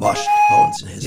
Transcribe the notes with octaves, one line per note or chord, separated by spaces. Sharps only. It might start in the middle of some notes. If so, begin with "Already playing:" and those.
F5
G#4
G#5